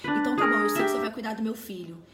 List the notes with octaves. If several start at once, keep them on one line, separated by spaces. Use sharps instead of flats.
D4 B4
G#4 A#4
G4 E5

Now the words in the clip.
Então tá bom, eu sei que você vai cuidar do meu filho.